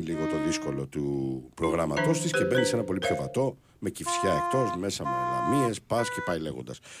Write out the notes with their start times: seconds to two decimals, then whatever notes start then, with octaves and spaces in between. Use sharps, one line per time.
0.13 D#4
1.63 E4
1.97 D#3 F3 D4 C5 E5 B5
2.34 G4 B4 C5
2.55 D4 B4 C5
3.02 A#4 C5 C#5 E5 F5
4.06 F4
5.05 F4
5.98 B4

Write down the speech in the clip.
λίγο το δύσκολο του προγράμματός της και μπαίνει σε ένα πολύ πιο βατό, με κυφσιά εκτός, μέσα με λαμίες, πας και πάει λέγοντας.